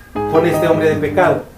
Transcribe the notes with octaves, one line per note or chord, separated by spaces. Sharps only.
G#2 G#4 G#5
D#3 G4 G5
D#3 D#4 D#5
G#2
G2
D3
D#5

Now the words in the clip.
con este hombre de pecado?